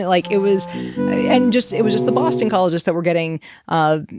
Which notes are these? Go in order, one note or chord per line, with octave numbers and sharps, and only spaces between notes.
F3
B1
G1 B4
C#3
B2